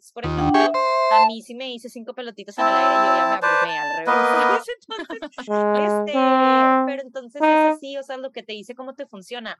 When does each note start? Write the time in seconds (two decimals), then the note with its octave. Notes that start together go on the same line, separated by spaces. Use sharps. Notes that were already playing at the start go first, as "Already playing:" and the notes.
0.24 D#2 F4
0.38 D4 F#5 G5
0.54 G4 G#4 E5 C#6
0.74 C5
1.11 A5
2.58 C4 E4 A5
3.43 B4 C5 D5 A5
3.68 A5
4.07 A#3 B3 B4 D#5
5.49 G#3
6.14 C4
7.41 D#4